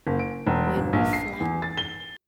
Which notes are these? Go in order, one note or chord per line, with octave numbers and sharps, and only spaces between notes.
F#1
D7
E1
G1
A#1
C7
E2
A6
G7